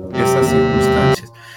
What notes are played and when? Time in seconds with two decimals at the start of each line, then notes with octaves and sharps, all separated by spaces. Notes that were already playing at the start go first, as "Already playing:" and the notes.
Already playing: F#2
0.12 C3 F#3
0.41 D#2 C3
0.69 E1
0.96 C#3